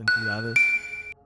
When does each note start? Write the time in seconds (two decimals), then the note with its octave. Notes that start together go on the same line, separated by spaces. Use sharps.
0.08 F#6
0.56 D7